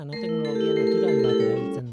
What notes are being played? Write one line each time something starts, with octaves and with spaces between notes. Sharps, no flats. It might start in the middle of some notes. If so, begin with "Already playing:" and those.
A3 A#4
E4
A3 A4
G4
E4
A4
A3 A#4
A#4
E4
G4
A3 A4
E4 A#4
A4
G3 C#5
C#4 F4